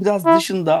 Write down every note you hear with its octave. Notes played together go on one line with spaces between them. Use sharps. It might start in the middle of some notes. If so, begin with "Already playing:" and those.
E4